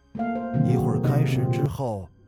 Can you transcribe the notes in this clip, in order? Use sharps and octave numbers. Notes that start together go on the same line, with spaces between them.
A3 A#3 F5
C5
B2 D3 D#3 F#3 A#3 C4
F#4 G#4
C3 D#4 G4 D#5
A#2 C4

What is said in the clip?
一会儿开始之后，